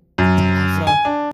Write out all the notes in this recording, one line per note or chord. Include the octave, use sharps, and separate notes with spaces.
F#2
G#5
D4